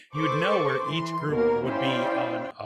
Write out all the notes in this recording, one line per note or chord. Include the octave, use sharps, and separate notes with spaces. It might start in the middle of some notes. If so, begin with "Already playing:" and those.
A4 B4 C5 C#6 D6
E3 C6
D#2 B2 A#3 A#4
C#4 E4 C5 D5 F5 G5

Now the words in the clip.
you would know where each group would be on